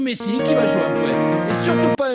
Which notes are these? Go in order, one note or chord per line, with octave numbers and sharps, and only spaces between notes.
A#3
D#3 C#5
D#5
C#4
F4
A#3
D#3
F3
A#2
A#3
D#5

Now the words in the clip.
Messi qui va jouer en pointe, et surtout pas